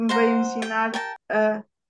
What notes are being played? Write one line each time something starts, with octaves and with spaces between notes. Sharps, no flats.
C5 F#5 A#5
G5
A#4 G5 A5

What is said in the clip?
me veio ensinar a,